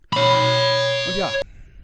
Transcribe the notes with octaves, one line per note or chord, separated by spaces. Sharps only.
C#5 B5